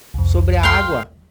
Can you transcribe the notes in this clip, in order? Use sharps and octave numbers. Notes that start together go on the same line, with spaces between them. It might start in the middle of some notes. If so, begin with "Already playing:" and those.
C2 F2
F5 G5 C6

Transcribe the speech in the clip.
sobre a água